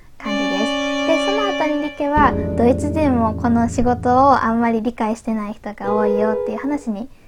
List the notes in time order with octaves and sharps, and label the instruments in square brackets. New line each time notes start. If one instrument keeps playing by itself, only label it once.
[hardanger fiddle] C#4 D5
[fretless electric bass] A1 F2 G#3 D4
[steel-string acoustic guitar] G#4 A#4 B4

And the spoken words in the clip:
感じです。で、その後にリケは、ドイツ人もこの仕事をあんまり理解してない人が多いよっていう話に